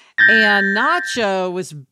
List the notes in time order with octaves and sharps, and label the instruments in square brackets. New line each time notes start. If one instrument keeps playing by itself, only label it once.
[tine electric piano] G6 A6 A#6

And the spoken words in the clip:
And Nacho was